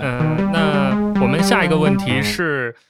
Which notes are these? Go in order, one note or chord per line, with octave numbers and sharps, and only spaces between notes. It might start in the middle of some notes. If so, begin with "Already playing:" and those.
D#3
G3
G3
G3
G#3
G3
G3
F3
G3
G#2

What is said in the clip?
嗯，那我们下一个问题是。